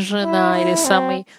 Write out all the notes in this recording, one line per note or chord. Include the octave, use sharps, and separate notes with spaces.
E4
E4
C4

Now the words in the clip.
жена, или самый